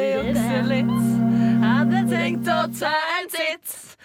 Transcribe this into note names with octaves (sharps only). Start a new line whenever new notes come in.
C2 A#3